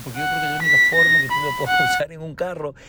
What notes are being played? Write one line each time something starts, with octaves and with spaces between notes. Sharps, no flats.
F#5
B6
A#6
B5
F#5